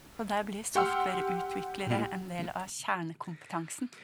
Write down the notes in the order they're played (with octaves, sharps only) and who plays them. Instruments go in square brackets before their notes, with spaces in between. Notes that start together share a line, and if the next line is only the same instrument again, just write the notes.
[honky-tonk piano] G4 F#5 G5 C6 E6 F6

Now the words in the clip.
Og der blir softwareutviklere mm. en del av kjernekompetansen?